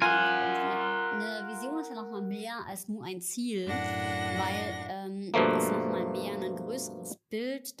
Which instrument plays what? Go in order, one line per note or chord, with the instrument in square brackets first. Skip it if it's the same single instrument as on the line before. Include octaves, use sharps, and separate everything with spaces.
[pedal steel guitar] F4 [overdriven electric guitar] A#4 F#5 [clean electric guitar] G#5
[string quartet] F#2 A2 D4 F#5 A#6
[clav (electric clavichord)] G2 B2 F3 A3 A#3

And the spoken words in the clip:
gehen will. Und eine, eine Vision ist ja noch mal mehr als nur ein Ziel, weil ähm, es noch mal mehr ein größeres Bild